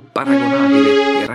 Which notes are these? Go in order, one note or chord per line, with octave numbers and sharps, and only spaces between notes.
C#4
G#4